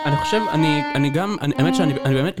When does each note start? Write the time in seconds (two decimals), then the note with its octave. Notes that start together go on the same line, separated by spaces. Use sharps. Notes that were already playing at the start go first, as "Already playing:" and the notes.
Already playing: D#4
0.58 D4
1.53 C4
1.83 C#4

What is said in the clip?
אני חושב, אני, אני גם, אני, האמת שאני אני באמת